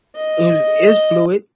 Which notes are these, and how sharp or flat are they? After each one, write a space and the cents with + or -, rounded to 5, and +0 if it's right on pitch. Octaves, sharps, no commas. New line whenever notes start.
D#5 +0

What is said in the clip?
who is fluid.